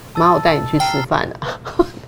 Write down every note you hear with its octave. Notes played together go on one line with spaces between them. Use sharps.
A5 E6 A6
G5 A#5 F6 C7 G7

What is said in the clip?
妈，我带你去吃饭了。